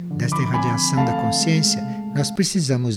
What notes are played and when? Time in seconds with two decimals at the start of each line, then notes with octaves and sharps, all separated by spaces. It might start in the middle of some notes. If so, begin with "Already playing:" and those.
Already playing: F3
0.11 D3
0.32 B5 D6
0.54 C4 G#5 B5
0.97 A3 F5 A5
1.41 G#3
1.84 C3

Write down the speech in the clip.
desta irradiação da consciência, nós precisamos